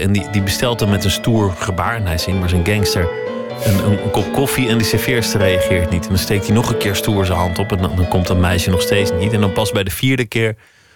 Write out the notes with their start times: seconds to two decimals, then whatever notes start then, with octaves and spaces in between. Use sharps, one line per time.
0.17 D3 E5
0.40 F#3 A3
0.64 D3 D#5
0.80 D#5
0.88 F#3 A3 E5
1.12 A#2 D#5
1.24 D5
1.36 G3 A#3 D#5
1.48 E5
1.60 A#2 E5
1.84 G3 A#3
2.07 D3 D#5
2.19 C5
2.31 F3 G#3 G4
2.43 G4
2.55 D3 G#4
2.78 F3 G#3 A4
3.02 B2 B4
3.26 G3 A#3 C5
3.50 B2 D5
3.62 C#5
3.74 G3 A#3 C5
3.85 B4
3.98 D3 G4
4.21 F3 A#3 G#4
4.45 D3 A4
4.68 F3 A#3
4.92 A#2 A#4
5.16 F#3 A3
5.40 A#2 C#5
5.64 F#3 A3
5.87 A2 C5
6.12 E3 G3 A#3
6.35 A2 A#4
6.47 G#4
6.59 E3 G3 A#3 G#4
6.71 A4
6.82 A2 D5
6.95 D#5
7.06 E3 G#3 D5
7.19 F5
7.30 A2 E5
7.55 E3 G#3
7.78 A2 F5
7.90 E5
8.02 F#3 A#3 D#5
8.14 D5
8.25 A2 C5
8.49 F#3 A#3 B4
8.73 A2 B4
8.97 F#3 A#3 A4
9.20 A2 A#4
9.45 F#3 A#3 B4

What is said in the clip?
En die, die bestelt hem met een stoer gebaar. En hij is immers een gangster. Een, een, een kop koffie en de serveerster reageert niet. En dan steekt hij nog een keer stoer zijn hand op. En dan, dan komt dat meisje nog steeds niet. En dan pas bij de vierde keer